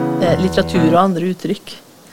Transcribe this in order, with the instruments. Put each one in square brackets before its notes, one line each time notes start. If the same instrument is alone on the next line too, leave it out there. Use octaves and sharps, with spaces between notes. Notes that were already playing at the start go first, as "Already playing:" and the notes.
Already playing: [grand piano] C#3 E3 B3
E2
B2 F#3 B3 E4